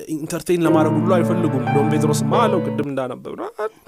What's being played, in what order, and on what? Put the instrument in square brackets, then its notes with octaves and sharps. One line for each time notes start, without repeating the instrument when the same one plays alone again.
[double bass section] A#2 D3 A3 [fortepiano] E3 F3 D#4
[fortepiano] C#5
G5
B4 C#5 A#5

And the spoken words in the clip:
entertain ለማድረግ ሁሉ አይፈልጉም። እንደውም ጴጥሮስማ አለው ቅድም እንዳነበብ